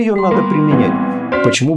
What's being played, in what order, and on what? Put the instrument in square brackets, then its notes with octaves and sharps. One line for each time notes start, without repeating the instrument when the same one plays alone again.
[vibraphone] G3 C6
[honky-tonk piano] A#3 B3
[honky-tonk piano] A#1 E3 [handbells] B3 C4
[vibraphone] C#4 F#4 D5 [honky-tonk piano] C5 F6 B6